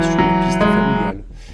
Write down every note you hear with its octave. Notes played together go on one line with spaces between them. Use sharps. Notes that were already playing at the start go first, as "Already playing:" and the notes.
Already playing: E3 F#3
F#3
G#3